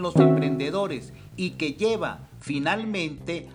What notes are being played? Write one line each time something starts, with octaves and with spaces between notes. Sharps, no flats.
D#3 C4 C#4 F#4 E5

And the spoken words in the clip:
los emprendedores y que lleva finalmente